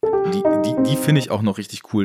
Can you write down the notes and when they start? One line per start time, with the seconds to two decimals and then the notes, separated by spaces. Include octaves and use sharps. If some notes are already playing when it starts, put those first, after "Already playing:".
0.03 A4
0.13 G4
0.45 D#4
0.77 C4